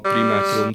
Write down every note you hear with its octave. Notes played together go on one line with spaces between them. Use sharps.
G3